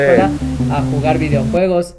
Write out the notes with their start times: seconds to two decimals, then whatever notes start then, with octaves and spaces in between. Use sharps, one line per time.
0.17 C4
0.22 D2 D4
0.41 D2 C4
0.59 C3 B3
0.78 C3 C4
0.96 D2
1.05 C4
1.15 D2
1.32 C3 A3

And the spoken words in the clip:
escuela a jugar videojuegos.